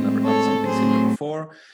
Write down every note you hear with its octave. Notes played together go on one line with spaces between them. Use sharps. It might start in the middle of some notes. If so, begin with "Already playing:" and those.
Already playing: A2 G#3 C4
A4 C#5
A2 F#3 A3 C4 G#4 C5